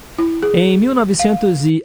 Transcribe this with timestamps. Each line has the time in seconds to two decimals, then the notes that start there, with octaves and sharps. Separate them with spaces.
0.19 E4
0.43 G#4
1.19 F5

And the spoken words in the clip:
Em 1900 e...